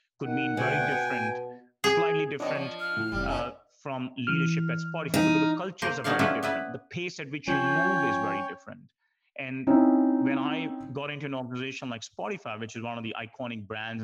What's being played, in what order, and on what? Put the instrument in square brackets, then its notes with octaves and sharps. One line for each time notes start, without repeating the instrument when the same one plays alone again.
[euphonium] D#3 [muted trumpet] F#5
[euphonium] D2 [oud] B2 [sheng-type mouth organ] G5 G#5
[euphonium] B2 [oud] B3
[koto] G#4
[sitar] B2 C4 [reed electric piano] D4 D#5 [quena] C#5
[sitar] F3
[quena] F6
[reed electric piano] A2
[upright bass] F1 C4 [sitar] G3
[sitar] A#2 A3 C#4
[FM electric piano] E3 F6
[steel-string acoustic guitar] D#4
[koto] A#3 A#4 C5
B2 F#3 D#4 C#5 D5 F5
B3 C#4 D4 E4 F4 A4
B3 E4 B4
[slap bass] F3 [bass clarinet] C#4 [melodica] C#5 G5
[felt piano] C4 C#4 D#4 E4